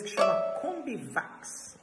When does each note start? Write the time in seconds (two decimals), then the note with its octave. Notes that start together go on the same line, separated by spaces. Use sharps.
0.17 C#5 D5 E5